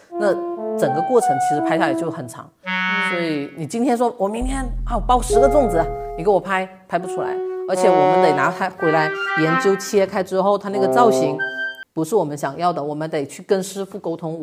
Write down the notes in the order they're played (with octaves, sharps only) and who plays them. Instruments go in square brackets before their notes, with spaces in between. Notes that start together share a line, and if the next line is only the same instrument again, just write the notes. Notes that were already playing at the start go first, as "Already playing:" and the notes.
[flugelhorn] F4
A3
G5
F#5
E4
[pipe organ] F#3
[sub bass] E1
[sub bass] D#1 [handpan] G#4 F5
[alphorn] F#4
F#3
[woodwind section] G4
F6
G4
C4
[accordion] C3
G6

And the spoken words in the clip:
那整个过程其实拍下来就很长，所以你今天说我明天啊包十个粽子，你给我拍拍不出来，而且我们得拿它回来研究切开之后它那个造型。不是我们想要的，我们得去跟师傅沟通。